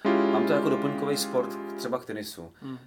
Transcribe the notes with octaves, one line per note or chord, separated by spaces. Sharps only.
G#3 C#4 E4 F4 G4